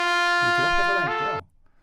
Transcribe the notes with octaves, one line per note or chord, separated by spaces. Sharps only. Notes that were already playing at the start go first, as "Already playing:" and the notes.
Already playing: F4
A4